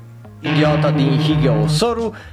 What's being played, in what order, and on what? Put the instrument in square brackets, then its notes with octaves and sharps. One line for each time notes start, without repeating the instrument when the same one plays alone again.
[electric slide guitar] D3 D#3